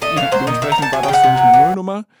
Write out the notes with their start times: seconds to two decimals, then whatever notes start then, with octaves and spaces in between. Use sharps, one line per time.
0.02 A3 D#5
0.16 E3 F5
0.32 F#3 C5
0.47 D#3 D#5
0.62 D#3 E5
0.72 A#5
0.78 D#3 A5
0.93 F#3 G#5
1.03 G5
1.08 C#3
1.13 F#5
1.23 C3
1.37 F#3
1.54 E3